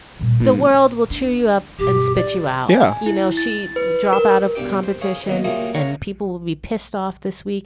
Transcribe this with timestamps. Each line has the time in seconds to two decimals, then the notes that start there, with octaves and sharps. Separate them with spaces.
0.20 A#2 G3
0.41 E4
1.10 D4
1.79 G2 B2 G4
2.15 D#4 D5
2.69 G#5
3.06 E4
3.37 A6
3.76 B4
4.13 A#4
4.55 B1 G2 D4 G4 G5
4.83 C5
5.01 G#4 C#5 F5
5.26 D#3 F#3 A#3 B3
5.44 F#3 G3 A3 A#3 F4 G#4
5.75 C#5 F5 F#5 A#5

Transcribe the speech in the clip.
the world will chew you up and spit you out. Mm. Yeah. You know, she drop out of competition and people will be pissed off this week